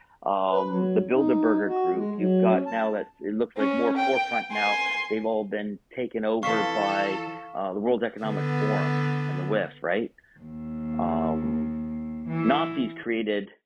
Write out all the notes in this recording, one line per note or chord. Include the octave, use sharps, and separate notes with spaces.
B4
F#3
D#4
F#4
G#3
F#3
C#4
A5
C#4
G5
G#5 C6
F2 E3 A4 F5 C#6 B6
D3 B3
D#2
E3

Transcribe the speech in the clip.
um, the Bilderberger Group, you've got now that it looks like more forefront now. They've all been taken over by uh, the World Economic Forum and the WIF, right? Um, Nazis created